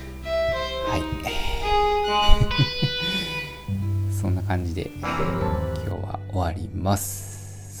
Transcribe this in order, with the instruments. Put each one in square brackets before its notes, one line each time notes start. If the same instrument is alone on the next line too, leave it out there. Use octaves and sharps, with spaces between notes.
[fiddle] E5
C5
D#4
A#4
G#4
G#3 F#6
[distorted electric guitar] B4
[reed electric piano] G2
[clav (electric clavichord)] E3 A#3 C4 [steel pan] D5
[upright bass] F3 [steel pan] G4 A#4 C#5
[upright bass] D#2 [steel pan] C5 A5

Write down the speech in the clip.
はい。そんな感じで今日は終わります。